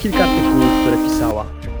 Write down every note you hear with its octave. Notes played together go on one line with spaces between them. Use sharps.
C4 D#4
C#4
D#4
C4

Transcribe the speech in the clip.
kilka artykułów, które pisała.